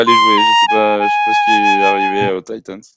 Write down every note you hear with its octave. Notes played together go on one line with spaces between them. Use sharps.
C6
A#5
G#5
G#5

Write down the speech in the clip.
allés jouer. Je sais pas, je sais pas ce qui est arrivé aux Titans.